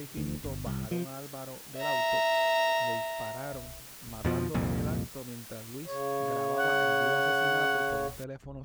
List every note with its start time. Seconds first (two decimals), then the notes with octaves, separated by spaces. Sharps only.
0.17 D2
0.44 G1
0.66 C2
0.91 F3
1.77 E5 A#5
4.25 F2 B2 F3
4.54 C2 F2 A#2
5.86 C#3 C#5
6.59 F#5